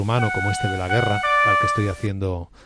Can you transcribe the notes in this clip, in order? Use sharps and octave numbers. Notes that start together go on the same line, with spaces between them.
F#5
F#5
D5